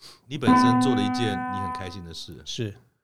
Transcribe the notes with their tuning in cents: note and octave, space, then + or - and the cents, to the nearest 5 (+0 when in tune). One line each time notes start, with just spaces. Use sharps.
B3 +30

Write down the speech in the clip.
你本身做了一件你很开心的事，是，